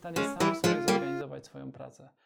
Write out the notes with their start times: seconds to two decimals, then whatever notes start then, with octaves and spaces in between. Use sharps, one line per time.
0.16 F3 G#3 C#4
0.40 E3 G3 E4
0.64 F3 G#3 F4
0.88 G3 A#3